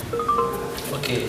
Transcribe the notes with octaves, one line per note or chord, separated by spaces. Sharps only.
A#4
D#6
D6
A#4 C6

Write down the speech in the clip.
Okay,